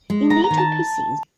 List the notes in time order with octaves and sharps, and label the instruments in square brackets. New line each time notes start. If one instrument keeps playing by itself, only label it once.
[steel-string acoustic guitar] G#3
[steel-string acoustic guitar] B3 [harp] A#5
[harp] A#5
[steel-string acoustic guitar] D#3
[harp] A5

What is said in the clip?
in little pieces,